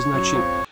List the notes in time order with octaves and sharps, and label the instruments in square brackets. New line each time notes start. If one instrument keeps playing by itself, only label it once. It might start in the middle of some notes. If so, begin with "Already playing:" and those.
Already playing: [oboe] C#5
[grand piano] F#2 F#3
F2 F3